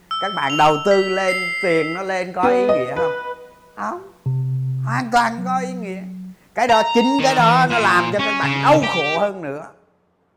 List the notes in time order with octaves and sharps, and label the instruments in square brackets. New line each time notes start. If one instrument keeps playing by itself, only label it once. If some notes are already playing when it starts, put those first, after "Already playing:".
[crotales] E6
F7
B6
C7
[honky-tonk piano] B3
D#5
B4
[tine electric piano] C3
F#3
[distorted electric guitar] A#5
D#3
E3
A#2
C#4
C#3
G4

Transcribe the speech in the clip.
các bạn đầu tư lên tiền nó lên có ý nghĩa không? Không. Hoàn toàn có ý nghĩa. Cái đó chính cái đó nó làm cho các bạn đau khổ hơn nữa.